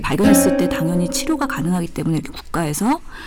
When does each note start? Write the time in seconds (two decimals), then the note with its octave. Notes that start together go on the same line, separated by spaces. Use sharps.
0.24 C4 C#4 D#4